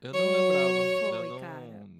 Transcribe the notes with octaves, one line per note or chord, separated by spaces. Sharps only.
F#3 C#5